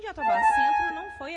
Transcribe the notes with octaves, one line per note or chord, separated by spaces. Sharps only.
A5
F5
A#5
A5
G#5